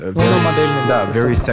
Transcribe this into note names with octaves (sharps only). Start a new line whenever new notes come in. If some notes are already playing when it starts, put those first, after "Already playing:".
A2 A#3 D#4 F4 G#4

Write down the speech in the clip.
Ну, она модельная была, Да, very красотка.